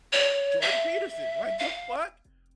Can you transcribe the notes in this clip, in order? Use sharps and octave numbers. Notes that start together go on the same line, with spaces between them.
C#5
E5
F5